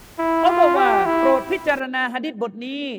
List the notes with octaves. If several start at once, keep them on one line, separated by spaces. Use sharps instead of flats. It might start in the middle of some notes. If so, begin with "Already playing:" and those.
E4
F4
G4
E4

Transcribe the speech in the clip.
เขาบอกว่าโปรดพิจารณาหะดิษบทนี้